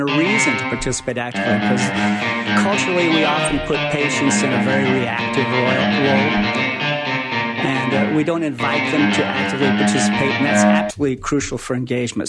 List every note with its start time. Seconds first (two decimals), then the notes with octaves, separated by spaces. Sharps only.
0.09 D3
0.26 C3
1.34 G2
1.45 G#2
1.62 G#2
1.79 G2
1.96 G#2
2.22 A#2
2.47 G#2
2.73 C3
2.99 C3
3.11 G3
3.24 F3
3.37 D#3
3.75 D3
4.01 C3
4.13 A#2
4.27 G#2
4.39 A#2
4.51 G#2
4.68 G#2
4.85 G2
5.19 A#2
5.36 A#2
5.54 A#2
5.67 G2
5.79 G#2
5.92 A#2
6.05 G#2
6.17 A#2
6.30 G#2
6.43 A#2
6.56 C3
6.81 D3
7.07 C3
7.32 A#2
7.58 C3
7.75 A#2
7.92 G#2
8.60 A#2
8.73 C3
8.85 C3
8.98 G#2
9.11 G2
9.36 G2
9.62 G#2
9.78 G#2
9.96 G#2
10.13 A#2
10.30 A#2
10.47 G#2